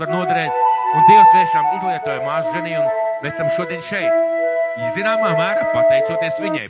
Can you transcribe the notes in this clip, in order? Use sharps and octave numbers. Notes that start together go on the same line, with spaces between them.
F#4 E5
F#5
B4 A5
B5
F#4 A5
B4
D#4 F#5
F#5
A4 C5 E5
D#4 E5
E5
A4 C5
E5
E4 E5
B4
E4 E5
B4
D#4
A4 C5
D#4
A4 C5
D#4